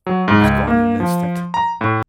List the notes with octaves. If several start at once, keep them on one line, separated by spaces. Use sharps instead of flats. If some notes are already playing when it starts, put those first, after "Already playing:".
F#3
G#2
C#2
A#3
F3
A#5
A2